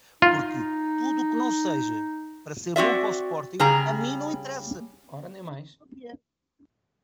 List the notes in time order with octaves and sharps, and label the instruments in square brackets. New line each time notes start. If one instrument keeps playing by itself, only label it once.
[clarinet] D#4 [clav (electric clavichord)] F4
[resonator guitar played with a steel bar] C4 F#4 D5 E5
C#3 G3 G#4 A#5